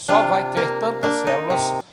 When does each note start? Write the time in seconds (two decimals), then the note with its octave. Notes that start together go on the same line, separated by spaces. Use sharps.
0.08 C3 D4 F4
0.57 A#3
1.03 A#3 D4
1.27 D#4
1.50 C3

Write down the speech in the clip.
só vai ter tantas células